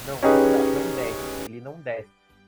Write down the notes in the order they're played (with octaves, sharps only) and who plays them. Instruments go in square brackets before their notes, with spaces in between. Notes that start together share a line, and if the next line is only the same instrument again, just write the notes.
[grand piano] C#4 D#4 G4 G#4 B4